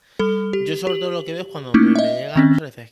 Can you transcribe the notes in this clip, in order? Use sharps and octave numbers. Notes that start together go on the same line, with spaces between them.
G3 A4
G4
G4 F#7
A3 A#3 C#4 D#4 E4
D#5 E5
D#3 C4 C#4